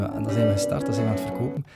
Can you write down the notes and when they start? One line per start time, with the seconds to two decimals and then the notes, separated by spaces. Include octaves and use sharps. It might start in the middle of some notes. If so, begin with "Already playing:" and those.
Already playing: D4 E4
0.11 C#4
0.28 G2 G3 D4
0.45 B3
0.62 B3
0.80 C#4
0.90 B3
0.97 F#2 F#3 A3
1.15 C#4
1.32 B3